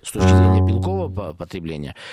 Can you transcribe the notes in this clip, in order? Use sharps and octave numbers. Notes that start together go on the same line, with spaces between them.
F#2